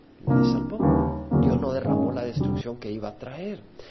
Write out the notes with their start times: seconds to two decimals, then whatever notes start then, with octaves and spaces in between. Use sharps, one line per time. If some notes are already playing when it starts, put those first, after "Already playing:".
0.27 C2 C3 F3 A#3 D4
0.79 D#2 C#3 E3 G3 A#3
1.31 F#1 E2 B2 F#3 A#3
1.84 G2 D#3 G#3 C#4
2.36 F1 D3 G3